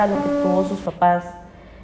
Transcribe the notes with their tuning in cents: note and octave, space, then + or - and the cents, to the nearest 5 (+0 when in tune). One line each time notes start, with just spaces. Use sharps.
D4 -40